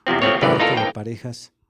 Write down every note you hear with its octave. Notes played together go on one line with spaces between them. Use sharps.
E2 C3 F3 C4
F3 A3 C4 C#5
G#1 F#2 D3 E3 B4 D5
D#4 F4 A4 A#4
A#1 G5